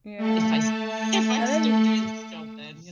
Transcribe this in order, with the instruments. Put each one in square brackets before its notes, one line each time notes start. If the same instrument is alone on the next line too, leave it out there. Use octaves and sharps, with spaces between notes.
[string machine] A3 A4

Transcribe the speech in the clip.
Yeah. If I if I'm then, still doing this job, then you